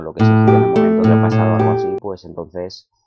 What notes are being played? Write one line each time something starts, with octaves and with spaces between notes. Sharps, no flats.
A2
G4
A3
A2
A2
G4